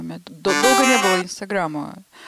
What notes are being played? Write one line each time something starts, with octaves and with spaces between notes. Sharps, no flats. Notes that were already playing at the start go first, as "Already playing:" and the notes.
D3
G4
C4
F#4